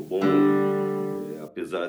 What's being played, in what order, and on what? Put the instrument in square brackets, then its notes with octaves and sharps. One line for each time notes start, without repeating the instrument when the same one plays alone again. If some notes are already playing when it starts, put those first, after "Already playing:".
[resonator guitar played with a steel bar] D3 [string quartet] G3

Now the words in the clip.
bom, é, apesar